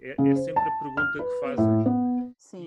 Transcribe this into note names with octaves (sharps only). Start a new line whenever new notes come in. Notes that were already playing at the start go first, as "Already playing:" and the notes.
C#3
C5
A5
F6
B4
A2
B3